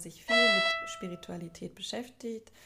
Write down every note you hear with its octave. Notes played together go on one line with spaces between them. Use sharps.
E5